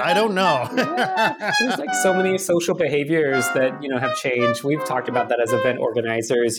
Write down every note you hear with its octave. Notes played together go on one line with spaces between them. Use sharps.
G#5
G3 B3 D#4 A5
D#5
A5
G#5
G3 B3 D4 G4 F#5
G#3 C4 D#4 F#4 F5
D#5
D5
C4 D#4 F#4 C5
B4
C5